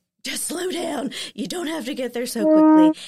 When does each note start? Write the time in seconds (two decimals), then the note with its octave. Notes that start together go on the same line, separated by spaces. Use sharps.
2.41 D#4